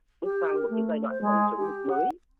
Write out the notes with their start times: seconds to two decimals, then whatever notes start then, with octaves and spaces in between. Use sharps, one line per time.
0.22 G4
0.54 A#4
0.70 A3
1.08 C5
1.20 G#3
1.57 G4
1.89 F#5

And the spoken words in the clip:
bước sang một cái giai đoạn phòng chống dịch mới